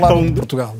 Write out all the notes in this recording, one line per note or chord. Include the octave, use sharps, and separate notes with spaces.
C#2 B2 A3
G3
E3
D3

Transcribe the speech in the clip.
tão... de Portugal.